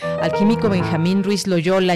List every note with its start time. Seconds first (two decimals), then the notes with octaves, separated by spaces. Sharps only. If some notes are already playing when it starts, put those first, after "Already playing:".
0.01 E2 D5
0.18 E2 D#5
0.33 E2 A#4
0.49 E2
0.65 A2
0.80 A2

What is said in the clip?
al químico Benjamín Ruiz Loyola,